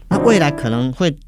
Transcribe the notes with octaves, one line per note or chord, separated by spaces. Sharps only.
F2 D3 F#3 C4 D4
D#4
D4 E4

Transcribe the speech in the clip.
那未来可能会。